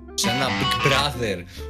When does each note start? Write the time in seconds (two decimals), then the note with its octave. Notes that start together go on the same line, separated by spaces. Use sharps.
0.24 G3 F#5
0.47 G2
0.63 F#4
0.80 A2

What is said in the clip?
σε ένα Big Brother